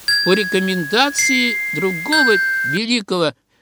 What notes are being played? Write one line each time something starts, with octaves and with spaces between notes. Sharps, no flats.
G#6
C7
G6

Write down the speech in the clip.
по рекомендации другого великого